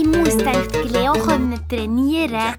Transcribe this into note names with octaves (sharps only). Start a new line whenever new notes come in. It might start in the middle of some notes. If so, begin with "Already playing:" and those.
G3
A3
G3
F#3
D#3
F#3
A3
F#3